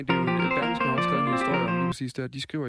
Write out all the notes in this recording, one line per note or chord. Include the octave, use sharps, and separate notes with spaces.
F3 A#4
F3 G4
A#4
C4
C5
A#3 A#4
A#3 C5
F3 D5
A#3
F4
C4
G4
F3 A#4
F3 C5